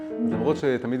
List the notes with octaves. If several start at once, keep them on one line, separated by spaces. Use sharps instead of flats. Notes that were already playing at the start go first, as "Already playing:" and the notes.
Already playing: D#4
A3
A#3
F2